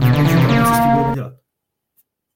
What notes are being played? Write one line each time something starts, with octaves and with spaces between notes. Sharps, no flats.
B2
D3
E3
C3
A#3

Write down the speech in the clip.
nepoužitelné, co s tím budeme dělat.